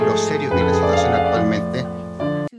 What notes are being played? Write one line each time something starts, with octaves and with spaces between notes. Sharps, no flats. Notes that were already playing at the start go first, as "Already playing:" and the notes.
Already playing: G#2 F3 A3 G#4 A4
F2 C#3 F3 B4
A4
G#4
D5
F5
F#5
F5
D5
A2 F3
D3 F3 D5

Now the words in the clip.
lo serio que es la situación actualmente.